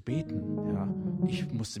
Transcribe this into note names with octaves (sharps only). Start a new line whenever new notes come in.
G#2 D#3 D#4
A#3
G#2 D#3 G#3
G#3
F2 D3 G3
F#3
F2 D3 F3
F#3
D3